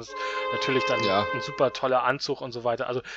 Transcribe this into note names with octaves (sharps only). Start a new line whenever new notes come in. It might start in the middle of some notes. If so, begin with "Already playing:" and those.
D4 G#4 A4 C5